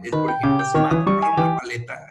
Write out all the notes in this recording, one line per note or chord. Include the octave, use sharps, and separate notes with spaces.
D#3 B4
G5
C#3 G4
G5
D#3 C#5
E3 D#6
G3 C#6
G#5
E3 G4